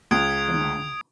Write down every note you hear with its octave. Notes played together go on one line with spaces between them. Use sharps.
C#2 D#6 G#6 D7